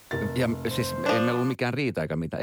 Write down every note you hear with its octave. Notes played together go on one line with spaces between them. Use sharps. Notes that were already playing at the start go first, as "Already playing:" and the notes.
F1 A#4 A6
C5
F3 D4 D5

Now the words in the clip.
Ja siis ei meillä ollut mikään riita eikä mitään.